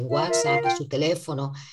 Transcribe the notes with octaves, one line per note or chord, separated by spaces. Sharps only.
F4 E5
A#4 E5
F4 F5
F4 G5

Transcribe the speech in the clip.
un WhatsApp a su teléfono,